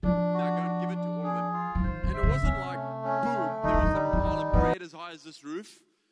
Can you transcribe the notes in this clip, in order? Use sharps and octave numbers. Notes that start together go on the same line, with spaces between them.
F3 D4
F#4
D4
D4
G#4
F4
E3
D#3 C5
D3
E5
C#3
C3 C#4
A3
C#4
A3
D3 D#4
C#3
D3
G3
D3
D#3 D#4
E3 B3